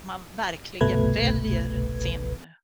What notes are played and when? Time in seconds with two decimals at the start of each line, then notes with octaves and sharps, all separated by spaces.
0.81 G1 C2 B2 A3 B4 G#6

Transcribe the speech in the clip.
man verkligen väljer sin